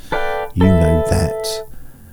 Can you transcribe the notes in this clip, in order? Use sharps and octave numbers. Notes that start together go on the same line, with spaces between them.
A4 B4 D5 F5 G5
A4 B4 E5